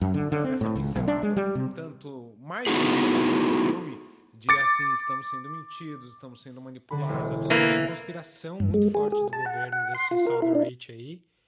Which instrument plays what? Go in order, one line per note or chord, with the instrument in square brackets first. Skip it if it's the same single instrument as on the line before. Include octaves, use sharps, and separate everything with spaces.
[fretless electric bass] F#2
D3
D3
C4
A2
C#2
B1
D4
G#3
G3
C3
[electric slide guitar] A3 B3 D#4 E4 F#4 G#4
[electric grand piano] D6 A6 C#7
[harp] D3 B5
E1 A1
[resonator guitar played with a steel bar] E3 [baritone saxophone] A#3
[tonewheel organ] G2
G#3
G#4
G#4
A5
F#5
F#5
C6
F4
A#4
E4
D4